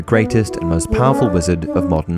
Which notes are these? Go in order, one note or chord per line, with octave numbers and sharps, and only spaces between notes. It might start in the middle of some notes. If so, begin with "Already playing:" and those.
B3
F#4
E4
A3
B3
C#4
D4
D4
C#4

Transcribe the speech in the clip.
greatest and most powerful wizard of modern